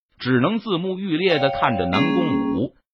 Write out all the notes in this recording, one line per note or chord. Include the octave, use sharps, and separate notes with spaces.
C#5 D5 F5 G5
G3 A#3 C#4 G#4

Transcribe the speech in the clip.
只能自目欲裂的看着南宫武。